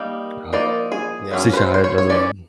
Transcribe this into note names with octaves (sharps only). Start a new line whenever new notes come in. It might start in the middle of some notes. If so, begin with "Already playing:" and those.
Already playing: G3 A#3 D#4
F3 A#3 D#4 D5
G#4
F#3 A#3 C#4
B4
C5
C5
C#5
C#5
E3 A3 C#4 D5